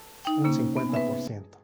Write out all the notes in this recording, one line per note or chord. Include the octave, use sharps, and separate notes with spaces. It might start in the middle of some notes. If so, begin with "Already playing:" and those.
D#4 G5
C3 A#3 C#4
B3
B4 E5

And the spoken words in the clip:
un 50%,